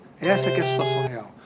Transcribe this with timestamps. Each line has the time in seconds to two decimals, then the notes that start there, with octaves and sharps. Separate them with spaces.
0.25 C3 C5
0.44 C5
0.62 G4
0.81 G#4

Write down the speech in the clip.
Essa que é a situação real.